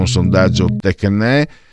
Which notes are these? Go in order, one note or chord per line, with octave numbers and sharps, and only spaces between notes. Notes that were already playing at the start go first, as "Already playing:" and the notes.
Already playing: B2
G#3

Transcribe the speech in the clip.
un sondaggio Tecne,